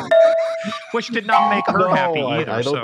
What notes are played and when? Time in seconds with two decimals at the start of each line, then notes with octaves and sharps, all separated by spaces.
0.11 D#5 E5 F6
1.32 F5 G5 G#5 A#5 C6 C#6